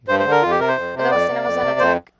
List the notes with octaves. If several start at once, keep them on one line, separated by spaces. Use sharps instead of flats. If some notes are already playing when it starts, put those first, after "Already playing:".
G2 C5
C5
D3
A#4
F2 F4
G4
C3 A#4
C5
F2
C3 C5
F2 D5
C3
F2
C3
F2 C5